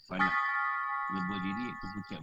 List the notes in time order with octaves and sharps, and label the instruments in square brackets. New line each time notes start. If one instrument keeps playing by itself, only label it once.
[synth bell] G#5 C#6 D#6 F6 A6 B6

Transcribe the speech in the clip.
panak Lebur diri iaitu pucat